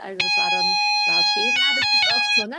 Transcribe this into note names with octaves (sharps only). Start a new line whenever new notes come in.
G#5
F#5
G#5
F#5
G#5